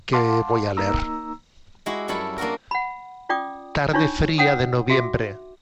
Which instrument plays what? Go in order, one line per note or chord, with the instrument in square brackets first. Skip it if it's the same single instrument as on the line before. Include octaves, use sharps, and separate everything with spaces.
[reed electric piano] F5 F#5 A5 C6 D6
A#3 D#4 A#5 E6
[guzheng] G#3 E4 F#4 G4
F#2 G3 E4 A4 C#5 B5
A#3 D4 F4 F#4 A#4
[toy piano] F#5 B5
C#4 F4 D5 G5 D6 D#6
D4 D#4 F4 C#5 C#6
C#5 F#5 G5 D#6
F#4 E5 D6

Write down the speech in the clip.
que voy a leer. Tarde fría de noviembre,